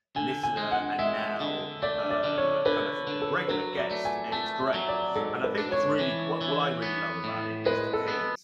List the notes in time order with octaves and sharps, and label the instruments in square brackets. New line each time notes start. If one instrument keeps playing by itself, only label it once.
[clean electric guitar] D3 [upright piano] G#5
[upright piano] G#5
[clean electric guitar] G#3
[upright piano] F#5
[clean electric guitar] G#3 [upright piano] E5
[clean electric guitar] D3
[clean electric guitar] A3 [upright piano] D5
[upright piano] D5
[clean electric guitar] D3
[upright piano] C#5
[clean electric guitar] D3 [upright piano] B4
[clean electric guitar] D3
[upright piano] A4
[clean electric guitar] F#3 [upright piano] B4
[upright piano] D5
[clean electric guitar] A3
[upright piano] G#5
[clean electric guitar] A3 [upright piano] A5
[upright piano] E5
[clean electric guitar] F#3
[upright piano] D5
[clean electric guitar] G#2 [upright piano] A4
[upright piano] B4
[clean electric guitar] D4
[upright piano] C#5
[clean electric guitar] E3
E3
B3
A2
[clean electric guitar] G#3 [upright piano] B4
[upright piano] A4
[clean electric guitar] B3